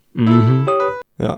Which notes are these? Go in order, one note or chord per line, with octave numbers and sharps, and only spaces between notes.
E4 A4
G4 C#5 D#6
B4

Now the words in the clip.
Mhm. Ja.